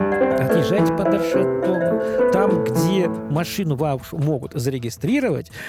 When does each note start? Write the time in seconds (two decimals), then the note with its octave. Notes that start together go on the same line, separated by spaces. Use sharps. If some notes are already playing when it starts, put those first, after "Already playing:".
Already playing: G2
0.12 D5 F#5
0.21 C4
0.31 C5 E5
0.49 A3 B4 D5
0.78 E3
1.05 E4 C5
1.18 B4
1.31 C3 C5
1.62 E4 C5 E5
1.74 D5
1.81 C5 E5
1.90 A3
2.00 C5
2.14 C5
2.18 B3 B4
2.37 A4
2.47 A2
2.75 E3
3.03 A2